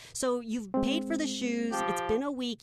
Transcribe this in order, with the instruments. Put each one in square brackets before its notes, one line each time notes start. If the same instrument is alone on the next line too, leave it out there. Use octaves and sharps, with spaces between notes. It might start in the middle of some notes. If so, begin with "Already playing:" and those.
[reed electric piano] G#3 C4
[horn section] F3 G4